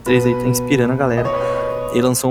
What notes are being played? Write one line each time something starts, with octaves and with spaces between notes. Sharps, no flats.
B2 B4
D#5
C#5
B4
C#5